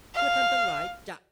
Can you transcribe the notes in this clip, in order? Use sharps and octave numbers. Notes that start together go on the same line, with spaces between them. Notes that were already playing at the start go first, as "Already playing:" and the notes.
F5